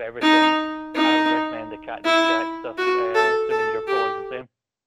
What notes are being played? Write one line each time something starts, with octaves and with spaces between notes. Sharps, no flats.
D#4
D#4
E4
F#4
A4
A4
G4